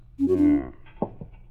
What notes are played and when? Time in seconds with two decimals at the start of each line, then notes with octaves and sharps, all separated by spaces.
0.19 C#4
0.28 F#4
0.37 D4